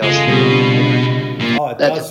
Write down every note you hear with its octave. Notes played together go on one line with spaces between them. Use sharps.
C#3 G#3 F4 A4
B2 G3 C4 C5
D4
A#2 A#3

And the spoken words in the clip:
I suppose, you know Mm. Oh, it does.